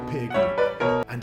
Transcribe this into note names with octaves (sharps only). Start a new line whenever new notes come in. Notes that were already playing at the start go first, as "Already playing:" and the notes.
Already playing: B2
F#5
G3 C#4 C#5 E5
B4 D5
B2 A#4 C#5